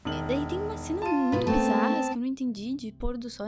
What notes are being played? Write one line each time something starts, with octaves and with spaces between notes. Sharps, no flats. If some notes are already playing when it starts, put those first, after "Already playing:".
E1 D#3 F#7
F4 A5 D#7
G#2 B2 B3 B4
A3 A#3 C4 A5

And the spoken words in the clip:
E daí tem umas cenas muito bizarras que eu não entendi, de pôr do sol